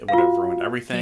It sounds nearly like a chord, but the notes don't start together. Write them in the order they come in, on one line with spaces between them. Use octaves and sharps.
F5 F4 F#4